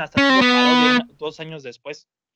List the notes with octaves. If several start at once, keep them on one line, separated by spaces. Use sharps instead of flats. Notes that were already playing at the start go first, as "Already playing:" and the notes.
C#4
C4
B3